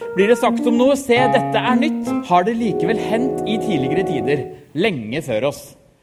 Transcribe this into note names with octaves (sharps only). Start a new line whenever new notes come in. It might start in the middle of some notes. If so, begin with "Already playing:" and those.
A#4
A#4
A#3
D4
C#4
C#3
A#3
C4
E2 G#2 C#3 F#4